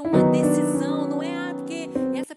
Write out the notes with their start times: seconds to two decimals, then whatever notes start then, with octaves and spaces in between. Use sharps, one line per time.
0.05 E4
0.13 D#3 F#3 B3 D#4
0.43 D4
0.74 C#4
1.95 C4